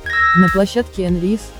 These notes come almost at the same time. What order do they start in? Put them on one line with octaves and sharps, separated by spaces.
G#6 A#6 E6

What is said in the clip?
На площадке NRIS,